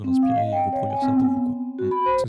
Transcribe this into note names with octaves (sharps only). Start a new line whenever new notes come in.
C4
F5
D#5
G5
C#5
G#5
C4
B3
F#4
B5
C5